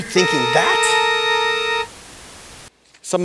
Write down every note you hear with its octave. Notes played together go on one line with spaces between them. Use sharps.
A4 A#4 A5 A#5 D#6